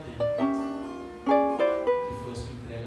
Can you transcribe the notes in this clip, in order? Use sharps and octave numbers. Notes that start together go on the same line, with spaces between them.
D5
C#4 D#4 G4 E5
C#4 G#4 D5
E4 G4 C5 D5
B4